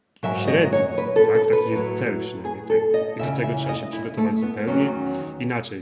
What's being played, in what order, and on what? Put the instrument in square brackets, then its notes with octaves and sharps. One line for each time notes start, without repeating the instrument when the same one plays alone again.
[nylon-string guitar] G#2 D#3 F#3 E5
D#5
C#5
B4
A4
A4
B4
A2 F#3
G#4
A4
D#5
E2 C#3 E3 E5
E5
D#5
E4
A3
B3
E2 D#3 F#3 C#4